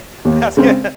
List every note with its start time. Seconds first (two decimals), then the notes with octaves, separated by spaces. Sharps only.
0.25 D#2
0.57 C#3 G#3 C4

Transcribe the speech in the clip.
parce que